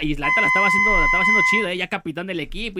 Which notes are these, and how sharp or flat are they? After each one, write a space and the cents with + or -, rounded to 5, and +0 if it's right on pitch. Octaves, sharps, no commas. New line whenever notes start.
C6 -40
C6 -40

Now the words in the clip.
Y la neta la estaba haciendo, la estaba haciendo chida, eh, ya capitán del equipo